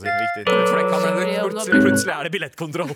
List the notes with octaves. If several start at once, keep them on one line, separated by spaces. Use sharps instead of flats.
F5 A6
F#3 A4 B4 D5
G#2 C3 C#5 F#6